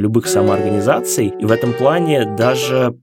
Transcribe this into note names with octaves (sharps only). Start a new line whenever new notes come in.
F#3
A4
A#4
G4
A4
D5